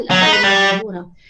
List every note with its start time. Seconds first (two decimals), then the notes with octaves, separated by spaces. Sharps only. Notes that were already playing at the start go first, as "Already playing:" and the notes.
0.11 F#3
0.22 D#4
0.33 B4
0.44 G3